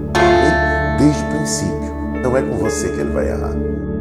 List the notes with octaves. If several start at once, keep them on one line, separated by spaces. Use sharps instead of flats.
A3 F4 G#4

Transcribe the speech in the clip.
Amém? Desde o princípio. Não é com você que ele vai errar.